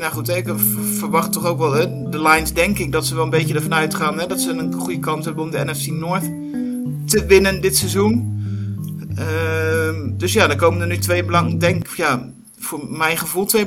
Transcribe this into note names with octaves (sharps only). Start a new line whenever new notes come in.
A#2
G#3
G#3
F3
C3
A3
F3
C2
C3
C3
D#3
G3
F3
C4
F3
D3
A3
C#3
E3
D4
B3
D3
D2
D3
G#2
G#2
G3
D#3
G2
G2
A3
G2
G2
G2
G2
E3
A2